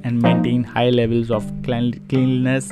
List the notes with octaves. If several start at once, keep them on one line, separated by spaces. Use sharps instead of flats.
A#2 F3 A#3 D#4